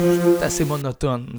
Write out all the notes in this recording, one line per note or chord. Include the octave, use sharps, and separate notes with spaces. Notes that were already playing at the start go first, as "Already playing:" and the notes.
Already playing: F3